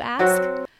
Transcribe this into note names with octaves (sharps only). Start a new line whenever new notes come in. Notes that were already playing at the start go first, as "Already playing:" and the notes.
F#3 C4 F#4